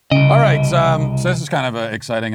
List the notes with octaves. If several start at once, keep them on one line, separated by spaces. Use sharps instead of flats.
C2 C#3 D#5 D7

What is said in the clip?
All right, um, so this is kind of uh, exciting.